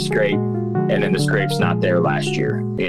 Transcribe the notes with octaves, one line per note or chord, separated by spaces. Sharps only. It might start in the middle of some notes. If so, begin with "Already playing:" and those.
Already playing: D3 F3 G#3 F#4
G#4
A#2 G#3 F#4
F4
D3 F3 G#3 F#4
G#4
D3 F#3
F5
A#4
A#2 F3 G#3 G#4
F4
D3 G#3 F4
F#4
A#2 G#3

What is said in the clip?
scrape, and then the scrape's not there last year. You